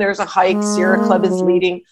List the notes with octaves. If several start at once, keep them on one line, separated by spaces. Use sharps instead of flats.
G#3
A#3
F#3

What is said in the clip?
there's a hike sierra club is leading